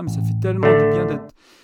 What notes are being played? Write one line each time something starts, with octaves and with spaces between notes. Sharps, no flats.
A1
D3 A3